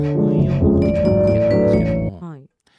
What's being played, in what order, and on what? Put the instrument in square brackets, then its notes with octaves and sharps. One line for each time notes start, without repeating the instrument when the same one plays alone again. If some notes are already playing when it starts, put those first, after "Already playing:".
Already playing: [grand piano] D3 [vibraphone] C#5
[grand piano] F3 G#3 D4
F#1
F2 C#3 F3 G#3
[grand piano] A1 [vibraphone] D5
[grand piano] G#2 F#3 [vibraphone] D5
[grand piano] A2 [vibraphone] D5
[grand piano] F#3 A3 D4 [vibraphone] B4
[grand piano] A1 [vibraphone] C#5